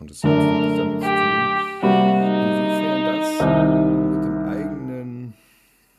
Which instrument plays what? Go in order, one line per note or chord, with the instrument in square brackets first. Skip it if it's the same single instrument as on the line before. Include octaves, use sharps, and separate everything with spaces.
[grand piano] F#2 D3 A3 D4 [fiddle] A#4
[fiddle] G4
[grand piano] C3 G3 A#3 [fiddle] F#4
[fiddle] D#4
[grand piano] C2 C3 D#3